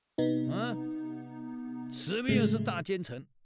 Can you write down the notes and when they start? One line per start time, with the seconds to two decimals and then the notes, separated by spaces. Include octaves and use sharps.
0.18 C3 B3 D#4
2.29 A2 C#3 G#3 A3